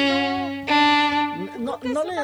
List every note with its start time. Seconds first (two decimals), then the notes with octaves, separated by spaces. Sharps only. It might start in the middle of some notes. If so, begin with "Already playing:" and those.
Already playing: C#4
0.68 D4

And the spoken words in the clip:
no. N- Creo No, que no es una